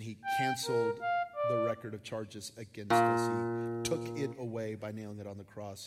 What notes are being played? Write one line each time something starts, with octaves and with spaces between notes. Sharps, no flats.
G5
A#4
F5
D5
A#2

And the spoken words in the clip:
He canceled the record of charges against us. He took it away by nailing it on the cross.